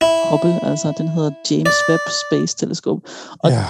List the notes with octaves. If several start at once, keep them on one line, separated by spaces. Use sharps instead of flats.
E4
D5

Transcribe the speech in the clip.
Hubble, altså den hedder James Webb Space Telescope, og, ja.